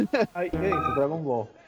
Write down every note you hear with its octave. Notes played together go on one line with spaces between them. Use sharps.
E2 D#3 E3
G5 D#6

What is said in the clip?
Aí, é, então, Dragon Ball.